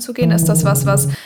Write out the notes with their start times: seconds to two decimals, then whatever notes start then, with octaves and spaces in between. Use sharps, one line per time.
0.21 E3
0.42 D#3
0.63 C#3
0.85 C#3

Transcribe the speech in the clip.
zu gehen. Ist das was, was